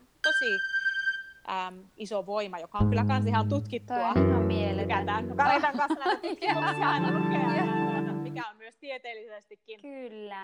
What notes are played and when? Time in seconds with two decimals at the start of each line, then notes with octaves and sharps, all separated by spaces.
0.24 G6
2.80 G#2
4.16 F#2 E3
6.48 D3 D4 A5
6.98 F3 G3 E4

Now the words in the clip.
tosi äm, iso voima, joka on kyllä kans ihan tutkittua. Toi on ihan mieletön. Karitan kanssa näitä tutkimuksia aina lukea, ja tuota, mikä on myös tieteellisestikin, kyllä.